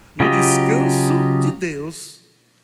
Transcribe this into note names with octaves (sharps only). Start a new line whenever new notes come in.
C#3 F#3 F4 G4 D#5